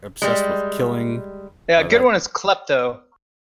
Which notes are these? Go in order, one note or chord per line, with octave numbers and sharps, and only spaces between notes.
G3 G#3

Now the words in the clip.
Obsessed with killing. Yeah, a Oh, good one is Klepto.